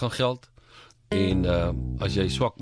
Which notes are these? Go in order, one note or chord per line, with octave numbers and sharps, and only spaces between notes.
G#3
B1
C2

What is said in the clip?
gaan geld en uh as jy swak